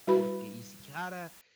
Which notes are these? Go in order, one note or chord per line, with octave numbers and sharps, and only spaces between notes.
G3 E4 F#4 B4 B5